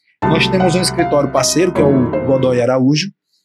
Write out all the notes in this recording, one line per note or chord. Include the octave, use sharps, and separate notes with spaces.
C2 C3 F#3 A3 A5
F#5
F5
D#5
F#1 F2 D#3 F#3 A3 C#5
C5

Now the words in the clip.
Nós temos um escritório parceiro, que é o Godoy Araújo,